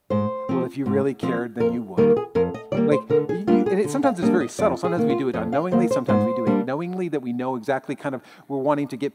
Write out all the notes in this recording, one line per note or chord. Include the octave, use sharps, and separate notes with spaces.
G#2 C5
F3 C4
G#2
F3 C4
F2 A#4
D#3 G3 A#3 A#4
G#4
F2 A#4
D#5
D#3 G3 A#3 D5
C5
D3 A#4
G#4
G3 A#3 D4 F4
G#4
D3
F5
G3 A#3 D4 D#5
D#5
F2 D5
G#4
D#3 A#3
F4
F2 D#5
F5
D#3 A#3 C5
C5
G#2 C5
G3 A#3 D4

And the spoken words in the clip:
Well, if you really cared, then you would. Like, you, and it, sometimes it's very subtle. Sometimes we do it unknowingly. Sometimes we do it knowingly that we know exactly kind of we're wanting to get